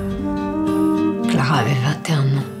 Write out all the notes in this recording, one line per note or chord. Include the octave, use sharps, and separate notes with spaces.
C4
D4
D#4
A#3